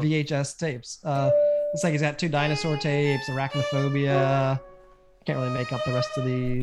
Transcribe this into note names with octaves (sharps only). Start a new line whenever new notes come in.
D4
G#4
A5
D5
F#4 C#5
D#5